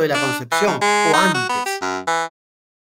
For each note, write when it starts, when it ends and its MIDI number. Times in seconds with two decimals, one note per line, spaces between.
0.14 0.37 62
0.52 0.62 52
0.67 0.76 49
0.81 1.09 56
1.14 1.33 63
1.34 1.48 66
1.49 1.63 59
1.66 1.77 67
1.82 1.99 42
2.07 2.24 52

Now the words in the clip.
de la concepción o antes.